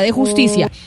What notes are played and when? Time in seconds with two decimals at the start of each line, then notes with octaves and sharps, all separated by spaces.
0.13 G#3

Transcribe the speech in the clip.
de Justicia,